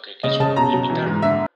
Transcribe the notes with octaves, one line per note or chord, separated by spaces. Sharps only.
C#3 D#5
C#3 A5
B2 A#5
F#3
E3
G#2
D3 E5